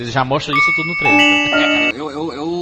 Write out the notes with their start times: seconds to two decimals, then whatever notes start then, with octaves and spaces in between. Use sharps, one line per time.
0.53 D6 C#7
1.05 D4 G#5 E7
1.19 B6 F7 F#7
1.52 D4 D#5 F6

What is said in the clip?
Ele já mostra isso tudo no trailer, entendeu? É, cara, eu, eu, eu